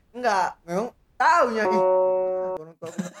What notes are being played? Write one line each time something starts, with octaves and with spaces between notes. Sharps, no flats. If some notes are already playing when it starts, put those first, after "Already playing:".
F#3